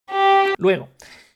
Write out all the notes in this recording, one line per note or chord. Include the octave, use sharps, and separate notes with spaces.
G4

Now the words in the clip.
Luego,